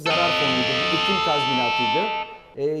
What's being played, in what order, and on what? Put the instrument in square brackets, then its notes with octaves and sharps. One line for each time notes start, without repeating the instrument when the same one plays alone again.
[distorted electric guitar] A4 D#5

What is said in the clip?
zarar fonuydu. Bu iklim tazminatıydı. E,